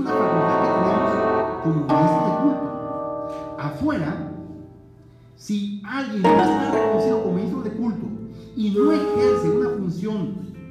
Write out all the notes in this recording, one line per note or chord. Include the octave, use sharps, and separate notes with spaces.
A2 C3 A3 D#4 F#4
D#3 D4
G#3 C#4 D#4 A#4 A#5
F#5
A3
G#4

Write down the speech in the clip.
una facultad que tenemos como ministros de culto. Afuera, si alguien no está reconocido como ministro de culto y no ejerce una función